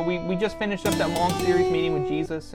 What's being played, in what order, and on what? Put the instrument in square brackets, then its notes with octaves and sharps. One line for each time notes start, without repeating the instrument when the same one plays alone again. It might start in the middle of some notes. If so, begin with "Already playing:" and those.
Already playing: [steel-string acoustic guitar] E4
E4
D4
A4
G4
F#4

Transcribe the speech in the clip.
we, we just finished up that long series meeting with Jesus,